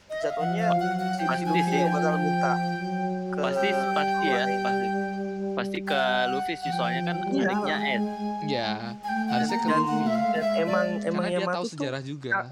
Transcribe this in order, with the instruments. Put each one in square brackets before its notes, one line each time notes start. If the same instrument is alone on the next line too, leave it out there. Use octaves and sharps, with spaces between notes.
[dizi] D#5
E5
F5
[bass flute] F3 [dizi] F#5
[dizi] F5
[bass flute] F#3 [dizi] F#5
[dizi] F#5
[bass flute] F3 [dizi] G5
[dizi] G#5
G5
G#5
G5
[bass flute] F#3
[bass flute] G3 [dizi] G5
[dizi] G5
F#5
[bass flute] E3 [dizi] F#5
[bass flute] F3 [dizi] G5
[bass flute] F3
F#3
G3
[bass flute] G#3 [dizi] G#5
[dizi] G5
G#5
G#5
[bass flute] A3 [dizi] G5
[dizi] F#5
[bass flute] A#3 [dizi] A#5
[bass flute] A3
[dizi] C6
[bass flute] A#3
[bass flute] A3 [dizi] F#5
[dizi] E5
F5
[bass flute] G#3
[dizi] F5
E5
D5